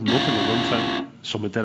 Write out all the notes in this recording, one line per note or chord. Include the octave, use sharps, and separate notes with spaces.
C#4 E4 F4